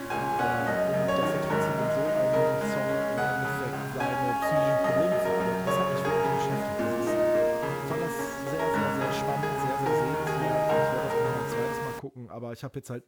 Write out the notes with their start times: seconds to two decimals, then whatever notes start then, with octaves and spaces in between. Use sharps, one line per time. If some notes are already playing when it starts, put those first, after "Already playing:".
Already playing: A#2 C#4
0.10 C#2 G#5
0.39 C#4 F#5
0.66 F#2 D#5
0.94 F#2
1.08 C#5
1.23 D#3
1.50 G#2 A#4
1.78 G#3
2.05 D#4
2.33 C#3 A#4
2.61 G#3
2.89 C#4
3.17 C#3 F#5
3.44 C#3
3.73 C#2
4.00 C#4 G#5
4.28 C#4
4.42 D#5
4.56 C#4
4.84 F#2 D#5
5.12 F#2
5.25 A#4
5.40 F#2
5.67 C#3 C#5
5.95 C#3
6.05 G#4
6.09 A#4
6.24 C#3
6.51 G#3
6.79 A#2
7.07 D#4
7.35 A#3
7.62 C#3
7.90 A#3
8.19 C#4
8.47 C#4
8.59 A#4
8.74 G#2
9.01 C#3 G#4
9.29 C#3
9.43 G#4
9.58 C#3
9.86 D#3 A#4
10.14 D#2
10.27 G#4
10.41 D#4
10.69 C#2 A#4
10.97 C#3
11.10 A#4
11.24 C#3
11.52 A#3